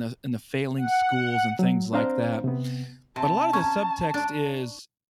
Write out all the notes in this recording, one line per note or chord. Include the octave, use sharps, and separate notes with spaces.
F#5
F#3
C4 D4 C5 F5 A#5
C3 B3
C3 A5
C#4 A#5 C#6
D4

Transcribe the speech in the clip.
the and the failing schools and things like that. But a lot of the subtext is